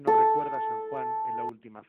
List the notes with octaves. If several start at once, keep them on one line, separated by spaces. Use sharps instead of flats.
A4